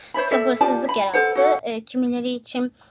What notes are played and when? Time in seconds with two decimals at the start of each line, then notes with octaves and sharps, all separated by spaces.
0.14 C5 C#5 E5 B5
0.31 A4 D5 E5
0.61 F4 G4 D5 A5
0.89 B5
1.13 A4 C5 F#5
1.35 F#4 A4 F#5